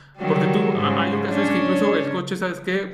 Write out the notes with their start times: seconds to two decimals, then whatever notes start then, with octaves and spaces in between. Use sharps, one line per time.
0.17 D#3 F#3 G3
0.77 G#2 C#3
1.29 C#4 D4 C#5